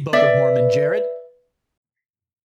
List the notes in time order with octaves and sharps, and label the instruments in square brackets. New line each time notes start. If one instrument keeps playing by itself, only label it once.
[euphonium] B4 [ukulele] D5 E5